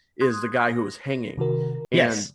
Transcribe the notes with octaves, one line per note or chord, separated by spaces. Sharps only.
C6 D#6 F#6 G#6
A#6
C3 D#3 F#4 A#4